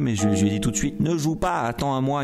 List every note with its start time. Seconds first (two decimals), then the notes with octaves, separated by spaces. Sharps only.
0.18 G3 G#3 D#4 A#4 E5 F#5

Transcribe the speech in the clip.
Mais je, je lui ai dit tout de suite ne joue pas, attends un mois